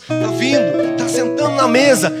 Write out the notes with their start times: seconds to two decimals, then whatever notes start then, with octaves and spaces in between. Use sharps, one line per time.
0.20 F#4 G#4
0.52 C5 D5
0.79 D5
0.83 D#2 D3 C#5 D#5
1.14 B4 C#5
1.45 D#5 F5
1.76 C3 E3 E5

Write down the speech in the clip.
Está vindo. Está sentando na mesa.